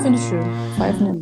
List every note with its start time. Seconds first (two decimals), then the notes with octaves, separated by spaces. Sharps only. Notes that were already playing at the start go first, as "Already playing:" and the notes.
Already playing: A#2 C#3 C#4
0.84 F#2 F#3